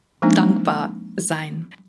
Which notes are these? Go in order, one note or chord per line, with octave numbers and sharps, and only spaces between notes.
F3 G#3 A#3 C4 D4 D#4